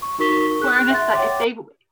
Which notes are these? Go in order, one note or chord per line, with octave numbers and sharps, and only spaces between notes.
C#6
D#4 F#4 A#4 C#6 B6 G7
G#4 F#6
E5 F#5 C6 A6
C#5 G5 D6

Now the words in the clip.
awareness that if they